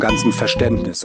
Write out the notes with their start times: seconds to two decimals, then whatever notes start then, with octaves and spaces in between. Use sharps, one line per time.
0.09 A#2 D#3 E3 G3 B4 A#5 G7
0.44 C5
0.56 E2 G#2 G#3 G#5
0.73 E3 F#3 G#3 B3 F4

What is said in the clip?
ganzen Verständnis.